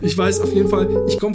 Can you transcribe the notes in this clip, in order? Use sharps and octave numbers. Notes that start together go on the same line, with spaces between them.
F#2 G#4
A4
F#2
G#4
C4 G4
G3 G#4
A4
F#2
B4